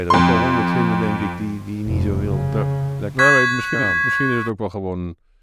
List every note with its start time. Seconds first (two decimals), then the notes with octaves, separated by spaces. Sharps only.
0.10 F2 C6
1.87 F1
2.28 C#3
3.19 C#6 F#6 G#6 B6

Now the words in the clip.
je er ook wel honderd vinden, denk ik, die, die niet zo heel ja. lekker nou, maar misschien, is, misschien is het ook wel gewoon